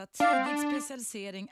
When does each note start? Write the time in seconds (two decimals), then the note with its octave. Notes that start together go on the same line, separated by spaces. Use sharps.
0.20 D4 F5
0.33 C4
0.46 D4